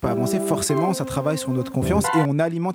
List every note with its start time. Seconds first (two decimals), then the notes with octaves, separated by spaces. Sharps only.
0.03 G3 E4
0.69 E4 G4 C6
0.87 C4
1.82 E2 G2 C3
2.04 B4 F5 F#5 A5 B5 C6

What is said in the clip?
pas à avancer, forcément, ça travaille sur notre confiance et on alimente.